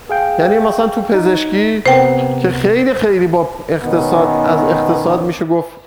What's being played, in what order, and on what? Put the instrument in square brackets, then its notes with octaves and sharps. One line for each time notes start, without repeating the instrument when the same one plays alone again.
[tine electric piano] G#4 F5 G5
D#4
[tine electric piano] C3 B3 A#4 [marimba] C5 G5
[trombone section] B2 D#3 B3 C#4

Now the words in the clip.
یعنی مثلا تو پزشکی که خیلی خیلی با اقتصاد از اقتصاد میشه گفت